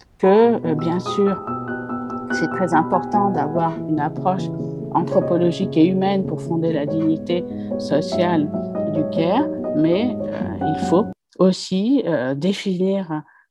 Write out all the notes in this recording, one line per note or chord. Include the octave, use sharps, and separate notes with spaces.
G#3 B5
B2
B2
E6
B2
G#3 D#6
G#3 E6
B2 E6
B2 F#6
B3 E6
B3 E6
B3 F#6
B2 E6
B2 B5
B2 G#5
B2 G#5
G#3 F#5
E3 E5
E3
C#3
C#3
E3
C#3
A3
C#3
C#5
C#3 D#5
C#3
C#3
C#3
A3
C#3
E3
A3
G#2 C#5
B3
B3 B4
G#2
B3 C#5
F#3 C#5
G#2 E5
F#3
F#3 E5
G#2 D#5
G#2 C#5
F#3 C#5
D#4 C#5
B3
D#5
D#4
D#5
G#2
D#3 C#5
F#2
C#4 F#5
F#3 F#5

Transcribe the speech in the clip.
que, bien sûr, c'est très important d'avoir une approche anthropologique et humaine pour fonder la dignité sociale du care, mais euh, il faut aussi euh, définir euh,